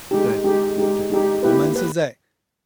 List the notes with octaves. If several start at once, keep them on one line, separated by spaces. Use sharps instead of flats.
G#3 D#4 G4
G#3 D#4 G4
G#3 D#4 G4
G#3 D#4 G4
A#3 E4 G4 B4
B4